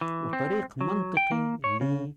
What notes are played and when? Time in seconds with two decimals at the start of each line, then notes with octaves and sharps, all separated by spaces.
0.01 E3
0.33 C4
0.81 F#3
1.17 G5
1.32 A#3
1.64 C#5
1.81 C#3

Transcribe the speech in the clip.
وطريق منطقي